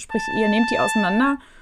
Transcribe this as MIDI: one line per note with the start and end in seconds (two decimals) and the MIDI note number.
0.11 1.33 81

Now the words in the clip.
Sprich, ihr nehmt die auseinander